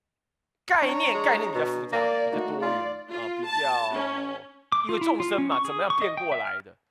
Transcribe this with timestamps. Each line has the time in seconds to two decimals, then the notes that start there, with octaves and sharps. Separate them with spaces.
0.82 D4 C#5 A#5
1.14 G#3
1.55 B2
1.93 A#3 D5
2.33 A3 D#4 F#4
2.62 F4 D5
3.09 F4
3.46 A5
3.94 C#4
4.72 D6
4.89 F4
5.01 E4
5.20 F4
5.38 C#4
5.52 C#6
5.65 G#4
5.90 C#6
6.02 D#5
6.17 G5
6.32 E5
6.45 F6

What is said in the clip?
概念概念比较复杂，比较多元啊，比较因为众生嘛，怎么样变过来的？